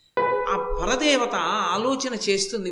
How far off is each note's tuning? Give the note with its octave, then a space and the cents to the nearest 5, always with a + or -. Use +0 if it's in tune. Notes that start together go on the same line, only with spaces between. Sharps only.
G#4 +0 B4 +15